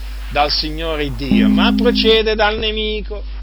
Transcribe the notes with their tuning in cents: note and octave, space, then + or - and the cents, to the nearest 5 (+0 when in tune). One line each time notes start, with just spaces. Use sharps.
G#3 -5 C4 +0